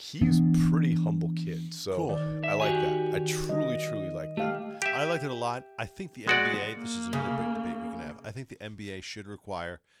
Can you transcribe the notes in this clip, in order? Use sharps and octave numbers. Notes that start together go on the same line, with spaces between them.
E3 B3 D4
D#3 D5
E5
F#4 G4 G#5
D#3
G3 D#5
A3 G4 F5
G4 E5
G#3 F#4 D5
A#3
C#3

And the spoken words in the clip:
He's pretty humble kid. So Cool. I like that. I truly, truly like that. I liked it a lot. I think the NBA, this is another big debate we can have. I think the NBA should require